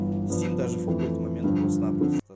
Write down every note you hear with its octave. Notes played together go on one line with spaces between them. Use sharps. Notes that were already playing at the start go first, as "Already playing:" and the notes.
Already playing: G1 G2 E3
G2 F3 B3 D4
F2 E3 A3
G2 D3 F3
D3 F3 C4